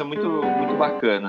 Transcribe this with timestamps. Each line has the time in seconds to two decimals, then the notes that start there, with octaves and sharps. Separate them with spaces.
0.15 G#3
0.42 G3 B3
0.59 D4
0.68 G#3 C4
0.82 D4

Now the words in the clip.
é muito, muito bacana,